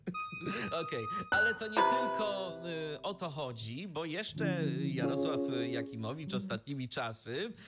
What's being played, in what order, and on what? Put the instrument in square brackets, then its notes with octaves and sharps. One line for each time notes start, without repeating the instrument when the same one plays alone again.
[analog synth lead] D#6
[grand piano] F#6
[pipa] C3 B4
[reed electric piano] D3 F3 C#4 E4
C#4 F4 G#4 C#5
F#3 G3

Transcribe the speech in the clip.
Okej, ale to nie tylko y, o to chodzi, bo jeszcze Jarosław Jakimowicz ostatnimi czasy